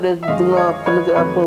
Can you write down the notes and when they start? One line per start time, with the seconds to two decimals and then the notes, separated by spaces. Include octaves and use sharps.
0.23 E5
0.27 F#2 D#3 G#3 D#5 F5
0.57 C#5 D#5
0.86 B4 C#5
1.15 F2 C3 D#3 F#3 A3 B4 C#5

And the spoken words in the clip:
ada dengar apa,